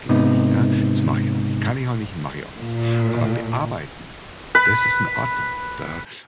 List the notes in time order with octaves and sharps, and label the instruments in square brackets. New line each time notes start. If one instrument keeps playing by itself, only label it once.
[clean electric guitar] G#2 C3 B3 D#4
[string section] A#2
[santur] B4